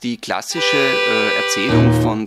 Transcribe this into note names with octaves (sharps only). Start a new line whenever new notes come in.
G4 B4
D#2 A#2 D#4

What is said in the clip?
die klassische äh, Erzählung von